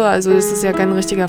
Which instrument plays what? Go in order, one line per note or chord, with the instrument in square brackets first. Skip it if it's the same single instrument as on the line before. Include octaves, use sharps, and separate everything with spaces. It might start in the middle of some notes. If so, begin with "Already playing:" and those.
Already playing: [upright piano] E3
G#3 G#4
E4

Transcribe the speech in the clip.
Also, das ist ja kein richtiger